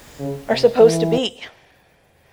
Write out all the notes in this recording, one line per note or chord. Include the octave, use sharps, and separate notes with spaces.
C#3
C3
E3